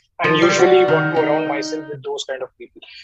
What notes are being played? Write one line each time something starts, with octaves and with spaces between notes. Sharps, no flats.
F3
G3
F#4
D#3
D#4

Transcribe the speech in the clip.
and usually want to around myself with those kind of people